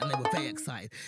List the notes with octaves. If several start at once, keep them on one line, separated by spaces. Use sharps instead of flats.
D#5
G#5
A4
D#4